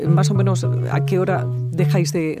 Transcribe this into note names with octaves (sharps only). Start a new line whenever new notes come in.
D3
B2
B2
C#3
C#3
B2
D3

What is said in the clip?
más o menos, a qué hora dejáis de,